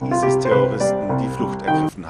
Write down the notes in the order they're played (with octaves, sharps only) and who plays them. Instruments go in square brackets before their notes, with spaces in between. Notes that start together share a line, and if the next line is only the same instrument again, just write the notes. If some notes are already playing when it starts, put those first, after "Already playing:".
Already playing: [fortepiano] C2
F4
C3 G4
C5
C2 B4
G3 D5
C2
G3
D#3 G5